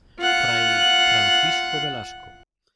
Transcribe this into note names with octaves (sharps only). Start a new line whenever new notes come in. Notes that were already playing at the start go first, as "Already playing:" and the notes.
F4 F#5